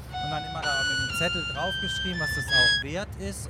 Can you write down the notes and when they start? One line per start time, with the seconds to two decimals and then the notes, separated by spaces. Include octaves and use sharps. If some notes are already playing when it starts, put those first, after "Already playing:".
0.11 F#5
0.63 F#6
1.12 F6
1.57 G6
2.15 A6
2.49 G#6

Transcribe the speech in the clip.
und dann immer da mit dem Zettel draufgeschrieben, was das auch wert ist.